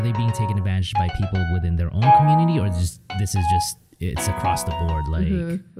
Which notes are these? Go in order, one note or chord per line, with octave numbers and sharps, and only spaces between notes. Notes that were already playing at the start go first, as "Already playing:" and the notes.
Already playing: D#3 F#3
A#5
A#5
G#5
F#5
E5
F#5
E3 A#3 D#4 G#5
F#5
G#5
F#3 B3 E4 A#5
G#5
A#5
A#5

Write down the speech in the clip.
they being taken advantage by people within their own community, or just this is just it's across the board? Like,